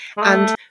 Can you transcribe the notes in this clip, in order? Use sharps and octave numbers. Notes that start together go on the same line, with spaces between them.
G#3
A3